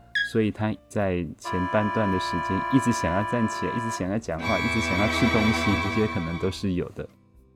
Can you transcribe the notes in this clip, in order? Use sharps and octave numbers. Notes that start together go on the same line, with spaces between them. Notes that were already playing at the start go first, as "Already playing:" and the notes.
G#6
E4 F4 D5
E2 E4 G5 C#6 D6